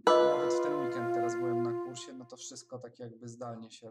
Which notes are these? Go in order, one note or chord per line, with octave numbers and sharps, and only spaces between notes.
F4 B4 D#5 D6 E6